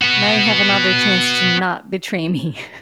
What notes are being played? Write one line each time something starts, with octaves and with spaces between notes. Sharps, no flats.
B3 F#4